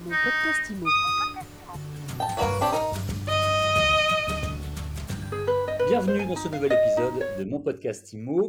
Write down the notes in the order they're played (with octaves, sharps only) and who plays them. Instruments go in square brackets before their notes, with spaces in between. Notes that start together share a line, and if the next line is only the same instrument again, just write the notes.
[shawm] D#4
D#6
[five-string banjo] G5 A5
A#3 E4 F#4 B4 C#5
C4 D4 G4 C#5
D#4 A#4
[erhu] D#5
[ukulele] G#4
B4
D#5
B4
C5
G#5
D#4
F5
D#5
D#4
C#5